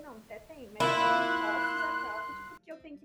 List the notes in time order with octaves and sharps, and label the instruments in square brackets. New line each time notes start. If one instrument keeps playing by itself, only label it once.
[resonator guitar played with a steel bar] A#3 F4 [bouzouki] E4 [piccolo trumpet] C6 [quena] F#6